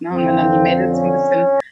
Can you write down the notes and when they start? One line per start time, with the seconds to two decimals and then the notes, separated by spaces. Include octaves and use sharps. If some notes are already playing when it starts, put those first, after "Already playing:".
0.12 F2 D3 F3 C4
0.91 C#4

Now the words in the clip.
Ne? Und wenn dann die Mädels so ein bisschen